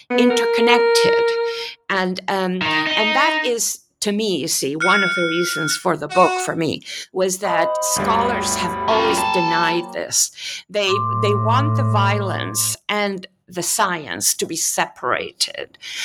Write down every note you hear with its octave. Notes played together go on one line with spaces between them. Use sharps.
B3
A#4
D#3
D#4
F6 F#6 C#7
F#4
F#4 C5 D#5 B5
G1 D2 G3
F#3 A#3 C#4 F4 G4
G#4 A5
A2 C6 D6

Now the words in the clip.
interconnected. And, um, and that is to me, you see, one of the reasons for the book for me was that scholars have always denied this. They they want the violence and the science to be separated.